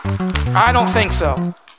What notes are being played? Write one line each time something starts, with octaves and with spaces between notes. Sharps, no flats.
G2
F#3
D2
B2
E2
F#3
F#2
B1
D#2
F3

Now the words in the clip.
I don't think so.